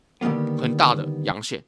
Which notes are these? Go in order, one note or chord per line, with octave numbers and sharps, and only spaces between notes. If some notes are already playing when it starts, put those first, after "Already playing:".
D3 D#3 G3 A#3 B3